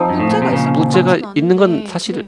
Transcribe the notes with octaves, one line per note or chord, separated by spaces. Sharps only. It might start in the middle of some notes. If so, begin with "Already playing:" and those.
Already playing: F3 C4 D#4
F#2
A2
A#2
C3
A#2 C#3